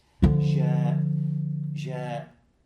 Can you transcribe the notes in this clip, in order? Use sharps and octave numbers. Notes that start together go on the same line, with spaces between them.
D3 F3